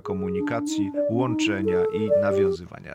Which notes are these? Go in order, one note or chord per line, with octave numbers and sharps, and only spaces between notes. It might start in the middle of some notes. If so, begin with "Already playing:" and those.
G#4
D4
D#4
D4
D5
C#4
D#4
E4
A4
A4
D5
G4